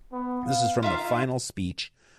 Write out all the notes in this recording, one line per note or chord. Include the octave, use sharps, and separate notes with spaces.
B3
F5
D#4 F4 E5 F5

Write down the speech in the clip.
This is from the final speech,